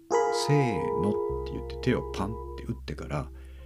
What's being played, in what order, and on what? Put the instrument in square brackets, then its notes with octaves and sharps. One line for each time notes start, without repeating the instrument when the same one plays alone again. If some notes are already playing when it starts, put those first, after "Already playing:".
[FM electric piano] F4 G#4 A#4 B5